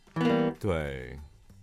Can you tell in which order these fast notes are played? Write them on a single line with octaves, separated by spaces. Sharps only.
E3 B3 A#3 G3